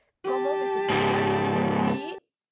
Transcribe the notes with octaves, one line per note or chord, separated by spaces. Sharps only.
G4 A5
C#2 G#2